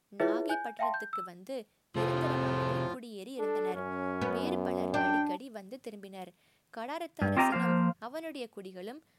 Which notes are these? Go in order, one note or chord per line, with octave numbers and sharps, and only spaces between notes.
E4 F4 G#4 B4 C#5 E5
G#5 F#6 G6
E5 F5 G5 A5 C6
G6
E6
F2 A2 C3 F3 C4 F4 G#4
D4 A4
F#2 C#4
B3
D4 G5
G2
C4 F4 G4 D#5 G#5 A#5
F3 A#3 C5 F5